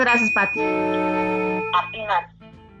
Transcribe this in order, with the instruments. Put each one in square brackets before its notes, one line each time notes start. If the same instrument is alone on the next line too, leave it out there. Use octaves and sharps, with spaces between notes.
[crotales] D#7
[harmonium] F#3 D#4 [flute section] A4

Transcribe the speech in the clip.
gracias, Pati. A final.